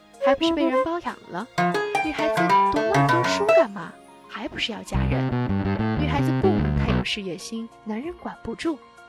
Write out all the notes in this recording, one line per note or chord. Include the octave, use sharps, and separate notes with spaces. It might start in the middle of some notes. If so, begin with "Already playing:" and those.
C#5
E4
E4
C5
F3
G#4
G5
A3
F3
G3
A3
C#3
B2
F#2
E5
C2
C3
B2
G2
G2
A2
D#2
C3
G#2
D2
C#2
B1